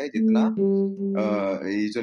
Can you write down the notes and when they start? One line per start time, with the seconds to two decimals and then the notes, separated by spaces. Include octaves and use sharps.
0.16 A3
0.57 G3
0.98 G3